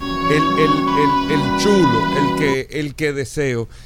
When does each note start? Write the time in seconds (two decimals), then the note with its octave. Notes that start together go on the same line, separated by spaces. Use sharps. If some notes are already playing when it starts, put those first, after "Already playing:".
Already playing: G3 A#3 C#4 F#4 C#5
0.10 E3
0.48 G3 A#3 C#4 F#4
0.88 E3 B4
1.27 G3 A#3 C#4 F#4
1.66 E3
2.05 G3 A#3 C#4 F#4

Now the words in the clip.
el, el, chulo, el que, el que deseo.